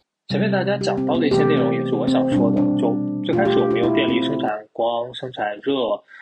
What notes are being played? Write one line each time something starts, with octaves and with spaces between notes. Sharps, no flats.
C3 G3
G4
C4
B3
C3 E3 A3 G4
C4
C4
B2 G3 D4
D4
B2 A3 F4
G4
F4
F4
E4
C4